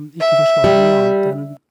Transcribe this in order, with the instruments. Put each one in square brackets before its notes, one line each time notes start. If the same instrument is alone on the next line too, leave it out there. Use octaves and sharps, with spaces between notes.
[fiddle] E5
[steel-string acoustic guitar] G3